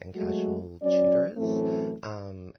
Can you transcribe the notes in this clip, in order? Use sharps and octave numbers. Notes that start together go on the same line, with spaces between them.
F#3 G#3 A3 F#4
F#3 C#4 D5
F#2 A2 E3 A3 C4